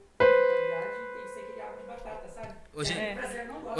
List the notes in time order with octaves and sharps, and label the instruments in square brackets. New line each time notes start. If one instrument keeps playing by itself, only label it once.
[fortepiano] B4 C5